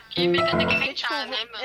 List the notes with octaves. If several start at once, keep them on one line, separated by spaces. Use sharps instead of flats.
F3
E5
F1
E7